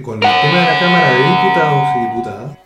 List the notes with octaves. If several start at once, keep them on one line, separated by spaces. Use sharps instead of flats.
A#4 F#5